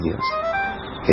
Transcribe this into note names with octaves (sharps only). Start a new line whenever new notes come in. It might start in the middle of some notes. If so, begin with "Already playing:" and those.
C6
D#5
E5
G5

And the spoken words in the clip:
Dios.